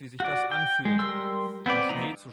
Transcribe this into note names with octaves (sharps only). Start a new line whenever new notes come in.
F#4 D5
G5
G#3
G3 A#4 C6 E6
B3 C4 B4 D5
E3 F3 A#3 D#4 A#5